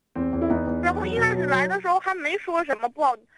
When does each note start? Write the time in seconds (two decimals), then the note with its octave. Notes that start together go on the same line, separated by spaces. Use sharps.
0.15 E2 C4
0.33 E2
0.41 E4
0.50 E2 B3 D#4
0.67 E2
0.83 E2
1.00 F#3
1.17 B2
1.34 F#3
1.51 F#3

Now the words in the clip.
然后一开始来的时候还没说什么不好，